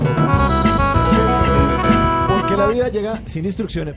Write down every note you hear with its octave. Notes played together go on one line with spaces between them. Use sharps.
B2
E4
C#4
C#4
E4
E4
C#4
B2 E4
E3
A3
B3
F#3
E3
C#3
B2
F#4
B2 E4
F#4
E4
C#4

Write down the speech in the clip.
Porque la vida llega sin instrucciones.